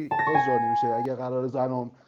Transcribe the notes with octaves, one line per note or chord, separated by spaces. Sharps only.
A5
A#6
C#6
G#5